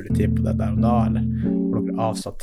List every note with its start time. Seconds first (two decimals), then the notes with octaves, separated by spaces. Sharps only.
0.10 E2 B2 A3
0.77 E2 B2 A3
1.43 F#3 A3 C#4 G4